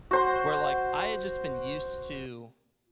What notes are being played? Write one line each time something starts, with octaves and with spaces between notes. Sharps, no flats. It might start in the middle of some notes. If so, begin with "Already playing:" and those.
F#4 C5 C6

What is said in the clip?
where like I had just been used to